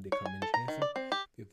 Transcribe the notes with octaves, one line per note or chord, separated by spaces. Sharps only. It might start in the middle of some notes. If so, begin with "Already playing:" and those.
C#5
G#5
A4
A#5
D#3
D5
C4
G4